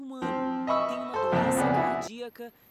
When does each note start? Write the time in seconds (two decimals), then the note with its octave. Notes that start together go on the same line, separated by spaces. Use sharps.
0.22 F3 C4
0.67 D#5 E5 B5 C#6 E6
1.14 A4 C5
1.32 C2 F2 A#2 C4 A5
1.57 C#2 B3 G#4 D5
1.73 E4 F#4 G#4